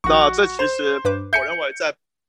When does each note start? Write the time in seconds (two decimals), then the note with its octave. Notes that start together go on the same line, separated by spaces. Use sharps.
0.04 A#1 F#4 C#6
0.59 C5
1.05 G2 B4 D6
1.33 E5 G#5 G6 C#7